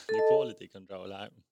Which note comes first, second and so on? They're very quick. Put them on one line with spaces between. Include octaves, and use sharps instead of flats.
A4 A5 D#5